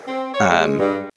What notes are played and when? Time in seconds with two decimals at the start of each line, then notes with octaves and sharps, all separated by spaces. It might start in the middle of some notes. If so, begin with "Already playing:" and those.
0.08 C4
0.34 C#5
0.50 G#3
0.79 G2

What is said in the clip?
Um,